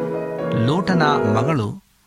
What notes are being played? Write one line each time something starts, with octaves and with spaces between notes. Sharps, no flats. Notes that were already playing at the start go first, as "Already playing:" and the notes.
Already playing: C#3 E3 A#3 B4
D#5
C#3 E3 A#3 C#5
B2 A#3 E4 B4
G#4
A#4
C#5
B2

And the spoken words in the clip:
ಲೋಟನ ಮಗಳು